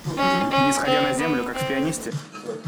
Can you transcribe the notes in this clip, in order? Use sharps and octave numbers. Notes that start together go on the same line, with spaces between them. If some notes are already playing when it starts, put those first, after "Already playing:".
C#4
C#4
C4
B3
C4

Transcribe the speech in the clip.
не сходя на землю, как в пианисте?